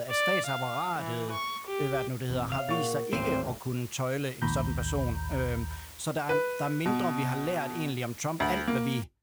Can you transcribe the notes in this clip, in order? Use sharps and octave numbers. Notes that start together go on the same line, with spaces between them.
D5
F5
E3
C#6
G4
G#1 E2 C4
C#5 E5 F5
A#2 G#4 A#4 F#5 C#6 A6
D1 G#1 A2 C4 C5 C#5
A#1 D#2 G#2 A#5 B5 G6
B4
B2
D2
A#3